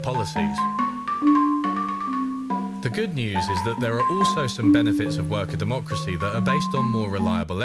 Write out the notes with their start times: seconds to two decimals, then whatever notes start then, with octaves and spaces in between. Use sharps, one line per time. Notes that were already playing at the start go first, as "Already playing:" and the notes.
Already playing: D#3
0.14 A5
0.36 G#3 A#5
0.58 C6
0.78 B3 C#6
1.08 D6
1.22 D4
1.27 C#6
1.35 C6
1.64 G3 C#6
1.76 D6
1.89 C#6
2.00 D6
2.07 C4
2.13 C#6
2.50 G3 B5
2.92 G3
3.34 G3 A5
3.48 B5
3.57 A#5
3.77 B3
4.00 C6
4.21 G3 C6
4.63 D4
5.06 D#3
5.49 D#3
5.91 D#3 C#6
6.20 C#6
6.34 F#3
6.49 C6
6.76 A3 C6
7.19 A3